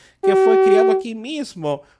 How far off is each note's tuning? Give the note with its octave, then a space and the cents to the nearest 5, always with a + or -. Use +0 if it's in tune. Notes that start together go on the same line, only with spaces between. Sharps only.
G4 -45